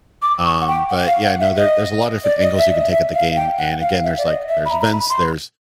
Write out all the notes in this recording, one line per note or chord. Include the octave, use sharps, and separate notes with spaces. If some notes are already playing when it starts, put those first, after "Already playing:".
D6
C#6
F#5
G5
F#5
F5
F#5
E5
D#5
D5
D#5
E5
D#5
E5
F5
G5
F#5
F5
E5
D5
D#5
E5
B5
A#5
B5
C6